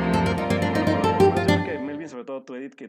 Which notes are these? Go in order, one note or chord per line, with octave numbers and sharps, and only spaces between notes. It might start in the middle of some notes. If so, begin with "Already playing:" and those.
Already playing: D2 C3 F3 A#3
A4
A#4
A2 G3 C4 D#4 F4 A#4
A#3
D4
D#4
D#4
A4
G4
F4
D4